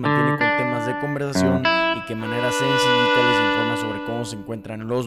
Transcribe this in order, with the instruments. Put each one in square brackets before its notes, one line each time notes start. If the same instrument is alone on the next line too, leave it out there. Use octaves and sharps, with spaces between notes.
[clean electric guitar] D3
D4
F#2
E4
[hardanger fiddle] D4 B4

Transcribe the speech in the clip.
mantiene con temas de conversación y que de manera sencillita les informa sobre cómo se encuentran los